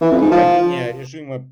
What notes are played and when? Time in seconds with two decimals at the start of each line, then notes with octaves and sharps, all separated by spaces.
0.01 E3
0.11 F2
0.21 G#2
0.31 F3